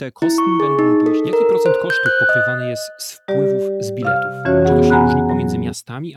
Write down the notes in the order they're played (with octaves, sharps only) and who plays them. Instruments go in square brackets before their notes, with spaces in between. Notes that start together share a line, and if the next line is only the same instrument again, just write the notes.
[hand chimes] E4
C#6
G#4
D#4
A4
A#4
C5
G6
F#6
D#5
[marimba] G3 G4 D5
C3 F5 F6
F2 E3 C#4 F#4 C#5
B3 F#4 G#4 F#5
F#5 G#5 A#5 B5 F#6
F#3